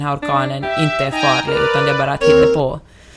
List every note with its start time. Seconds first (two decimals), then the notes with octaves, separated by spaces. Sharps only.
0.22 D4
0.63 G4 E5
1.12 D#4 G5 G#5 A#5
1.48 A#4 B4 D5
2.21 D#2 C4 A#4 C#5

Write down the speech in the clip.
här orkanen inte är farlig, utan det är bara att hitta på.